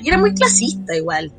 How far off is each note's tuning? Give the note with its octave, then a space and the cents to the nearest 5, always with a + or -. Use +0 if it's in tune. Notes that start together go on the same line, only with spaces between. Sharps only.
G3 -30 B3 +30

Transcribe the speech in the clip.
Y era muy clasista igual.